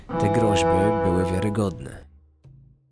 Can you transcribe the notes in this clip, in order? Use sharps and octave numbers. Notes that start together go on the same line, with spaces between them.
E3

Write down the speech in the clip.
te groźby były wiarygodne.